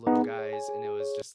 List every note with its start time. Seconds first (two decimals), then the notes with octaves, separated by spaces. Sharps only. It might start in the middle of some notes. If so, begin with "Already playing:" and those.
0.07 B3 D#4 G#4
0.22 G#4
0.38 C#5
0.53 G#5
0.68 G#4
0.85 G#4
1.00 C#5